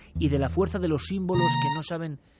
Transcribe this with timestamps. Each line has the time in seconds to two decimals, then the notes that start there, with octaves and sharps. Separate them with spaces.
0.15 E2
1.34 C3 D#3 A#3 A#5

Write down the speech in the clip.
y de la fuerza de los símbolos que no saben